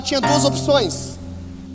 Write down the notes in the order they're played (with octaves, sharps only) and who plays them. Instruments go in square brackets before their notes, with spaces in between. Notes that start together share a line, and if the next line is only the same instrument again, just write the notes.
[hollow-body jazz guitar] C3 D#5 F5 A#5